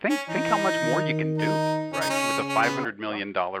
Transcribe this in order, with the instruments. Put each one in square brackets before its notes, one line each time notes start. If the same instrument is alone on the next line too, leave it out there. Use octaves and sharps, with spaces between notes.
[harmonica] C#4
[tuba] E3 [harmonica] D#4
[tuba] D#3
[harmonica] D#4
[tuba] C#3 [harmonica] C#4
[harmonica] D#4
C#4
C#4
B3